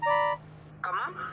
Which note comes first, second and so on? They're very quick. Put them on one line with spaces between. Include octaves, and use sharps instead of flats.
A#5 D5 B5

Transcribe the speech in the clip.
¿Cómo?